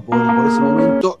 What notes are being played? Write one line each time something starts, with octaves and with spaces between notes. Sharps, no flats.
A#3
A#3
G#4
C#4
C#4